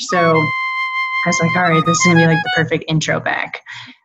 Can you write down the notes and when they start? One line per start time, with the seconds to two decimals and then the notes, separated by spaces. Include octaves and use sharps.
0.09 D#6
0.14 C#6
0.34 C6
1.64 E6
1.70 D#6
1.85 D#6
1.99 C6
2.14 G#5
2.29 G#5
2.44 F#5